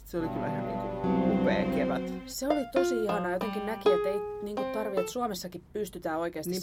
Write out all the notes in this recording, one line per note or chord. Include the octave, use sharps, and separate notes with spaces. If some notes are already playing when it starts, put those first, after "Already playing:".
G2 B2 F#3
C2 F#3 B3 C4 C5
F5
F4
F3
G3
G#4
C4
A4